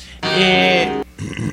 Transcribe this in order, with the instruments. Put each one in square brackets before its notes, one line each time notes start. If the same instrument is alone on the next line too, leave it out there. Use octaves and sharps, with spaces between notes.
[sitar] D#3 [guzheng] F#3 D#4 G4
[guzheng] F#2 G#3
G#3